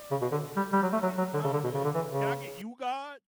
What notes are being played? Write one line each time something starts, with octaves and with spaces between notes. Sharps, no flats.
C#3
B2
D3
G3
G3
F#3
A3
F#3
F#3
D3
C#3
D3
B2
C#3
D3
E3
C#3